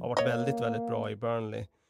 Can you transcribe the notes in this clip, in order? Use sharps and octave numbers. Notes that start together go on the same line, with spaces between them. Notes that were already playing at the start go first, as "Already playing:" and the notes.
A#3 C#5 D#5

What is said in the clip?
har varit väldigt, väldigt bra i Burnley.